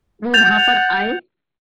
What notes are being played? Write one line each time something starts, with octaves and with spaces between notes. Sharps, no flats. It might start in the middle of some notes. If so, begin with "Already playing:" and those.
F#5 G6 A6 F7